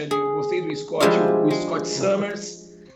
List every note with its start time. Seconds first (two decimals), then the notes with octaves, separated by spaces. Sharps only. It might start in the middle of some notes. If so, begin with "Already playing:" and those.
0.11 G#4
1.00 F3 G3 G#3 D4 E4 F4
1.51 G#3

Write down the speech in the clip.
ali. Eu gostei do Scott, o, o Scott Summers.